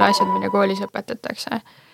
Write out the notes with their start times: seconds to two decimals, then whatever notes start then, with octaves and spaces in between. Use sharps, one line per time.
0.01 B5
0.10 D5
0.20 B5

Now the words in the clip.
ole asjad, mida koolis õpetatakse.